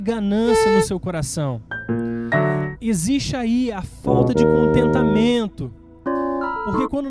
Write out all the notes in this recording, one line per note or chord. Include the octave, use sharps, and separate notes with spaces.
A4
G6
A#2
D3 F#3 E5 A#6
C#2 B2
D#2 A#4
C#4 F4 C#5 D5
A#5 B5 E6 F6
A4
D#4 A4 C6 C#6